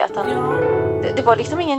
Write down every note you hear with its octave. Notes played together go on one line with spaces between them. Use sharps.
G#3 A4
G#4
F#4 A4
D3
A4
F3 B4
F#4 A4
F#2
G#3
D3
F#2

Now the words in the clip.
Att han, Ja, det, det var liksom ingen